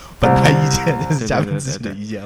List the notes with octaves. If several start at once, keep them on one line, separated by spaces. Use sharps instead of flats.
C2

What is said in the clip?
本台意见，这是对嘉宾自己的意见。